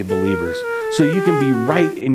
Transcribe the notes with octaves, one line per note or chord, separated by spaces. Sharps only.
A4
A#4
B4
A#4
A4
B4
G4
G#4
G4
F#4
G#4
G4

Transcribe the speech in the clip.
of believers. So you can be right in